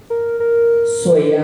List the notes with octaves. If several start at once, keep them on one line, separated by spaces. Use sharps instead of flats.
A#4
A#4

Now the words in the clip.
水呀，